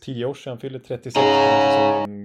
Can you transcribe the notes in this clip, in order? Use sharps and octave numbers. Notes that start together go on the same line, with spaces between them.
C#3 D#4 G#4 A#5